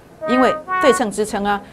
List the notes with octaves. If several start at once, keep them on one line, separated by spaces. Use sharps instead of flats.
D#4
F#4